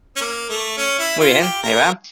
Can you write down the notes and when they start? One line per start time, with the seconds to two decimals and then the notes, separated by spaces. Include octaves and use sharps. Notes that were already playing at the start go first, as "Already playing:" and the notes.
0.16 C#4
0.21 A#3
0.49 A3
0.77 C#4
0.99 E4
1.20 F4
1.41 G4
1.63 A#4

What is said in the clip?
Muy bien, ahí va.